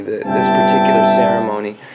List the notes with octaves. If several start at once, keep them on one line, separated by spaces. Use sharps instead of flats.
G1 G2 C3 E5 G5 A5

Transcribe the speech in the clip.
The, this particular ceremony